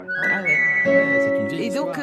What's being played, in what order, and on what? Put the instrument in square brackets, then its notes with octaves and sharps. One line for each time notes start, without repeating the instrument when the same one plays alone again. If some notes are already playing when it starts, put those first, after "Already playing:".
Already playing: [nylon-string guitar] F#3
[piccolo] F#6
G#6
B6
C#7
B6
[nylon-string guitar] F#3 C#4 E4 C#5 E5